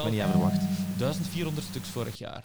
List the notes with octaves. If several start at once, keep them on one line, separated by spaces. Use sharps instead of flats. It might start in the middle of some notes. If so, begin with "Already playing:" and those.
G2 D#3 E3 F#3 G3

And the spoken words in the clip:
ik me niet aan verwacht. 1400 stuks vorig jaar.